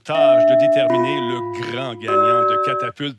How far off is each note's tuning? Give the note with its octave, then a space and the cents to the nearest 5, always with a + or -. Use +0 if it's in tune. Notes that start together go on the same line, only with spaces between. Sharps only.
D4 +0 E5 +0
F4 +10 B5 +0
F#4 +40 D5 +0 E6 -35